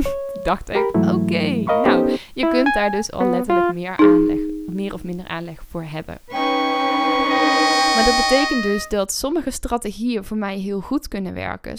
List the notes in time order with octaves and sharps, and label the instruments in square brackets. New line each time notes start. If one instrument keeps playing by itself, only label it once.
[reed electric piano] C#5
G4 A#4 B5
G#2 E3 F#3 A3 E4
A#4 D#5 F5 B5 C#6
B3 C#4 D#4 G4 A4 C5
E4
G#5
B3
F4
[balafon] D#4 G#4
[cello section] C#4 D#4 B4 [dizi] G5 [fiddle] C#6
[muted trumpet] D#5 [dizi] G5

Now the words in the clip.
dacht ik, oké, nou, je kunt daar dus al letterlijk meer aanleg, meer of minder aanleg voor hebben. Maar dat betekent dus dat sommige strategieën voor mij heel goed kunnen werken.